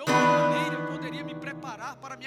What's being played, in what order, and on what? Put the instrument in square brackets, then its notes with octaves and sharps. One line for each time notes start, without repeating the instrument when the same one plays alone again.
[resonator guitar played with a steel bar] D#3 E3 B3 D4 B4